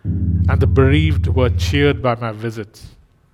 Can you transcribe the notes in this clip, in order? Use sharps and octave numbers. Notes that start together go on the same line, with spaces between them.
E2 G2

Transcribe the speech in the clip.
and the bereaved were cheered by my visits.